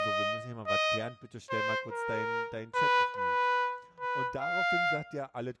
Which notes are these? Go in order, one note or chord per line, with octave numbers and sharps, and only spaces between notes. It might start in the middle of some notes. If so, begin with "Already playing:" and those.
Already playing: D#5
D#5
C5
A#4
B4
B4
B4
F5